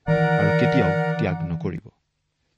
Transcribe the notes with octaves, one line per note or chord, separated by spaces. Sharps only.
D#3 E3 A#4 D5 F#5 A#5